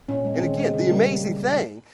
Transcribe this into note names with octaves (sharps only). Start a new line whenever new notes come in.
A#2 C#4
G#3
C4
D#3 C#4
G#3
C#3
G3 A#3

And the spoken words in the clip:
And again, the amazing thing